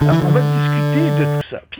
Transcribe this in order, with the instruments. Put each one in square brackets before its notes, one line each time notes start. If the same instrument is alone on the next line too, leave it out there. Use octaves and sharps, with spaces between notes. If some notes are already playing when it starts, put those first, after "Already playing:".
[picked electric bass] D3
E3
D3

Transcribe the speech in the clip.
On va discuter de tout ça.